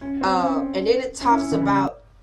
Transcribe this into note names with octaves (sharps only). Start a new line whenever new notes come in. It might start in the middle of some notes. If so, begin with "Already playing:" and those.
C#4
C4
C#4
C#4
E4
C#4
E3
C#3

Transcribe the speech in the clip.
Uh, and then it talks about